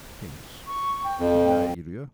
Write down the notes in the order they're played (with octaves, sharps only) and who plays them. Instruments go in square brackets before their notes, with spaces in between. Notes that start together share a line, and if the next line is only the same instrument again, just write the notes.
[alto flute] C#6
G5
[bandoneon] F2